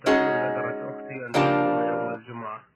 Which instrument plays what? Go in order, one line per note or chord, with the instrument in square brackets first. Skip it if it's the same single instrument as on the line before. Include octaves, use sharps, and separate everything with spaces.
[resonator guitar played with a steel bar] G#3 C#4 D#4 F#4 G#4
C#3 F3 A#3 D4 F4 G4